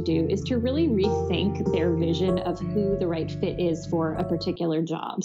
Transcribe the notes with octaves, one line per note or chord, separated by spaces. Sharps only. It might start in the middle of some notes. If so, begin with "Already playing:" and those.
Already playing: F2 F4 A4
C#3 E3
F2
C#3 E3
F2 G4 A#4
C#3 E3
F2 G4 A#4
C#3 E3
G1 C#5 E5
G2 D3 F3
G1
G2 D3 F3
G1
G2 D3 F3
G1 C#5 E5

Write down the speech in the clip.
do is to really rethink their vision of who the right fit is for a particular job.